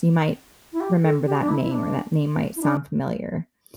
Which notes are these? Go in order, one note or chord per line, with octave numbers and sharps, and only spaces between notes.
E4
G4
A4
G4
D4
E4
E4
D4
E4
D4